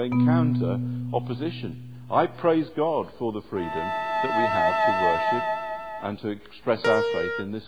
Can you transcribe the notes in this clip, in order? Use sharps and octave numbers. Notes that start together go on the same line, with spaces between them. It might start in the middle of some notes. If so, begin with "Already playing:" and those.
B2 B3
E5 A5
A#4